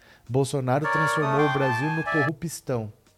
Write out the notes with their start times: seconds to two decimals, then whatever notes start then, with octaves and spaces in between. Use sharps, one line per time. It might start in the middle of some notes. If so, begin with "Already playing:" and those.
0.84 A#4 C#5 D5
1.22 A3 D#6
1.38 G5 C6 D6
1.61 A5
1.82 G#5
2.06 D5 E5 G#5